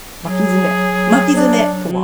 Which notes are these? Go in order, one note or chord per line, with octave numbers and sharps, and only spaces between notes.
F#3 G#4
D4